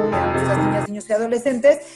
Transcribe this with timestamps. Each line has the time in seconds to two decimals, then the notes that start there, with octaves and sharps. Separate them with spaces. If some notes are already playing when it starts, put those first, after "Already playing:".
Already playing: C3 D#3 G#3 A4
0.12 F2
0.35 C3
0.57 D#3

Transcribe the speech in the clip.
a nuestras niñas, niños y adolescentes.